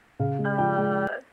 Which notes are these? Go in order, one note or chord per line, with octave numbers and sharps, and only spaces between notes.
C#3 F5
G#3
F3 G5
G#3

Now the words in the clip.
uh,